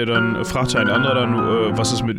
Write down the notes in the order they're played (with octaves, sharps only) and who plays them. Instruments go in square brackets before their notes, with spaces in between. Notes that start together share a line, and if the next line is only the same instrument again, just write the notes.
[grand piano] F#3 F6
F#3
F#3
B2
B3 F6
F#6
A2 F6
A2 E6
A2
F3 D#6
F3
C4
C4